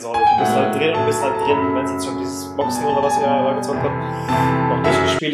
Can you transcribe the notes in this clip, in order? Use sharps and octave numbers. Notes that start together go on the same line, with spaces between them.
G#5
G5
A2 F#3 F#5
A2 F#3 A5
A5
A#5
A5
A#5
F#2 C#3 F#3 B5
F#2 C#3 F#3
B2 G3 A5
G#5
A5
G#5
B2 G3 G#5
F2 C3 E3
F2 C3 E3 A5
F#2 C#3 F#3 E5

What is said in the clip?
soll. Du bist Mhm. halt drin und bist halt drin. Wenn es jetzt, ich habe dieses Boxen oder was ihr da gezockt habt, noch nicht gespielt.